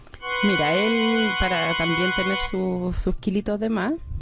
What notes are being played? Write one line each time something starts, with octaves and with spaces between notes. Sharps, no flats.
B4 F#5 C6 C#6 F#6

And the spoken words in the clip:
mira, él para también tener su- sus kilitos de más,